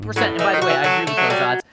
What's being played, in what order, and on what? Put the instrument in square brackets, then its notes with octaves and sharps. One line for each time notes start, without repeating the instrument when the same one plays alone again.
[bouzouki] A2 [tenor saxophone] F#3
[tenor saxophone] E3 [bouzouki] D#4
[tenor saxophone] D#3
[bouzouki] F#4
[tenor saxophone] E3
[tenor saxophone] F#3 [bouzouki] A3
[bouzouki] A3
[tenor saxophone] F#3
[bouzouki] F#3 [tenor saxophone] G3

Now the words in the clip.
percent And by the way, I agree with those odds.